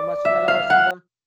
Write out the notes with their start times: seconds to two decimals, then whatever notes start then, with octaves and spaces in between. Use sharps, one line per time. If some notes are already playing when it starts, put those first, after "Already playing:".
Already playing: D5
0.25 E5
0.48 F5
0.70 F#5